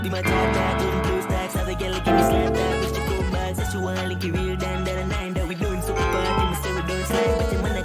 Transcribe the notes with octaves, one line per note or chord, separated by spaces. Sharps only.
C2 A2 C7 D7
A2 C4 F4 G4
G4 A4
F3 C#7 D7 G7
E6 C7
G3 A5 C6 G7
A3 B3 A#4 E5